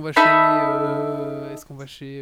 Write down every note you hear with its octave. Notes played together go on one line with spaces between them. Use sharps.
D#4 A4 E5 B5